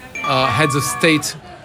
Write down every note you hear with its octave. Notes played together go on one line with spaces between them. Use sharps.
D7
D6
C#6